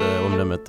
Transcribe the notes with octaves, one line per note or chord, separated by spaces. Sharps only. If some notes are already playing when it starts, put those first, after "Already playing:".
Already playing: A3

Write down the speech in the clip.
eh, omdömet